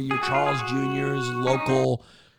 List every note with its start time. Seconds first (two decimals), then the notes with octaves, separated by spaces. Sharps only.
0.11 G#4
0.23 F#4
0.34 F4
0.46 G#4
0.59 F#4
1.47 C#4
1.53 D#4
1.69 C4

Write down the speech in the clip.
your Charles Jr.'s, local